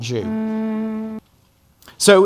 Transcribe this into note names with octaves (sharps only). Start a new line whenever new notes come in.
A3